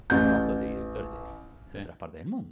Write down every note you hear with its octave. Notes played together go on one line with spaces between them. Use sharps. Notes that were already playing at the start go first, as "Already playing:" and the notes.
A1 G6